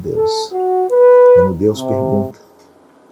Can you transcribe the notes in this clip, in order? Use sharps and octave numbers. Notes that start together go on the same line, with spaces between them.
A4
F#4
B4
C3